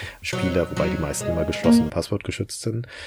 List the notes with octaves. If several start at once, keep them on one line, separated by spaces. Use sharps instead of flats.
F#3
F#3
G#3
A#3